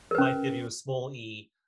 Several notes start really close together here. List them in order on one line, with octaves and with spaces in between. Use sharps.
A#4 B4 C#4